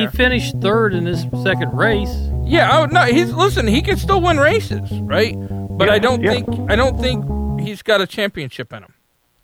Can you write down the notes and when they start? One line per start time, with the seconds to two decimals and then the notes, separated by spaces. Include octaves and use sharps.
0.13 C#2
0.22 C#4
0.30 B2 B3
0.39 C#4
0.54 B2
0.62 A#3
0.73 B2 B3
0.93 B2 G#3
1.13 B2 E3
1.32 B2 B3
1.52 B2
1.73 B2
1.83 C#4
1.92 C#2 B3
2.12 C#2
2.32 B2
2.52 B2 B3
2.71 B2
2.92 B2
3.12 B2 A#3
3.31 B2
3.51 C#2
3.71 B2 E3
3.91 C#2 G3
4.03 E3
4.11 B2 G3
4.30 G2 G3
4.50 G2 G3
4.70 G2 G#3
4.90 G2 G#3
5.10 G2
5.30 G2
5.50 G2
5.70 G2
5.90 G2
6.02 G#3
6.09 G2 A#3
6.30 G2
6.48 G2 A#3
6.58 B3
6.69 C#2 C#4
6.84 B3
6.89 C#2
6.99 A#3
7.09 C#3 G#3
7.29 C#2 G#3
7.49 C#3